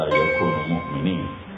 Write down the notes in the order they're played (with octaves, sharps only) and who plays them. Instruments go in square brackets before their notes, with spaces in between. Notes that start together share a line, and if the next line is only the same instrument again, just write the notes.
[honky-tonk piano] C5 C#7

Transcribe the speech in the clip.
یقون مؤمنین۔